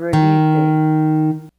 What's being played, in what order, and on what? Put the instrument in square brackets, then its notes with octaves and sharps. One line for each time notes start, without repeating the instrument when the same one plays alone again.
[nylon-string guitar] D#3